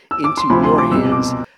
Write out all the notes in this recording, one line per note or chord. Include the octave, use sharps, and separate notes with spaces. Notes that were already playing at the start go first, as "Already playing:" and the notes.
E6
D6
C6
D2 C3 F3 B5
C6
D6
C2 B2 E6
D6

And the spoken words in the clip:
into your hands